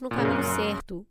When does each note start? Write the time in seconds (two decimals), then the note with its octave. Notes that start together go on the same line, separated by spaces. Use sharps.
0.11 A#2
0.18 C#3
0.25 F#2